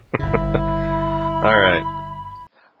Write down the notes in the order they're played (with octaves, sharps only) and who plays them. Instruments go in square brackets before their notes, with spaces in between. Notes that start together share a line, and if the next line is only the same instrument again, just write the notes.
[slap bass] G1 C#3 [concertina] E4 [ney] B5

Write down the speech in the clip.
All right.